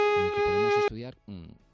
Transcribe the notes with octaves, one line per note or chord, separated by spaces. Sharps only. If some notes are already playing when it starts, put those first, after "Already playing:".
Already playing: G#4
G#4